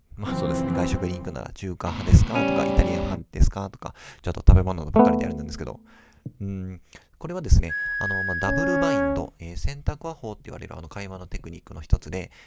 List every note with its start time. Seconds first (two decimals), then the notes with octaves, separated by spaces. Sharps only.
0.25 F#1 E3 F3 C4
1.86 A2 B3
2.35 G3 C#4
4.96 A3 B3
7.69 G#6
8.47 C#4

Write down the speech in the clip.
まあそうですね、外食リンクなら中華派ですか？とか、イタリアン派ですか？とか、ちょっと食べ物ばっかりであれなんですけど、うん、これはですね、あの、まあ、ダブルバインド、えー、選択和法って言われるあの会話のテクニックの一つで、